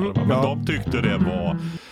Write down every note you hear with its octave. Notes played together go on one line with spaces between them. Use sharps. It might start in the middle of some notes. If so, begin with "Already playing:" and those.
A2 D3 G3 A#3
G#1
E1 E2 C3
C#3 F#3 G3 A#3
D1 F3 G3
E3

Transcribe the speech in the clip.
Va? Men Ja. de tyckte det var,